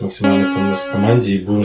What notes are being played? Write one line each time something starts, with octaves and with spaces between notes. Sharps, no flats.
C#4